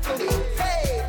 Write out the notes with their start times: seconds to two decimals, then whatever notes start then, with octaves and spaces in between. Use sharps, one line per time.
0.19 F#4
0.27 G4 B4